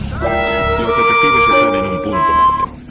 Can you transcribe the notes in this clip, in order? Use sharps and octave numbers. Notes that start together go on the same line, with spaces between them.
F4 A#4 D5 E5 G5
D6
D4 F4 C#5
E4 C6